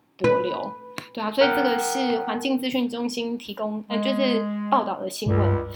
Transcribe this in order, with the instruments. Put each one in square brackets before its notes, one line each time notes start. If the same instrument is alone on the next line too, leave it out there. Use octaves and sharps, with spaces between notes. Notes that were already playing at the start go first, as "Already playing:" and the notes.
[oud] B4
[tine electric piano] A#4 F#5 G5
[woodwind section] G#3
[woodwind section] C#2 G3 [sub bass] G2